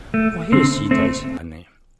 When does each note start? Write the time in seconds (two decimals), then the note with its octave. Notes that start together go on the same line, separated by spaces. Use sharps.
0.14 A3
0.52 D3 C4
0.91 A3 C4